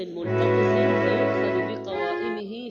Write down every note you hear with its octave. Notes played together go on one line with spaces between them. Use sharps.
A2 G#3 C#4 F#4 B4 E5
F4 G#4